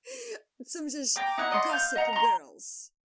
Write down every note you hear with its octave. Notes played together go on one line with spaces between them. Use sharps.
G5 A#5 D6
D#4 E4 F#5
D5 D#5 F#5 C6
F5 G6
D#5 F#5 A#5
A#5 C6